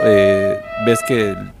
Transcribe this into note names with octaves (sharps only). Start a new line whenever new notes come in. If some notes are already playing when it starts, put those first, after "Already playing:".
Already playing: D#5
E5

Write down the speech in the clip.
eh, ves que